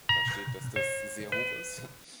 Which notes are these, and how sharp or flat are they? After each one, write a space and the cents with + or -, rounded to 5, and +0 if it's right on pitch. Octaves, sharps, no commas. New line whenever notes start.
A#5 +30
C#5 -45
B4 +35